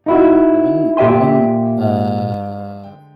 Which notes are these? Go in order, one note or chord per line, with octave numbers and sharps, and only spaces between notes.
D#4 E4 F#4
A#2 G4 E5 G#5 C6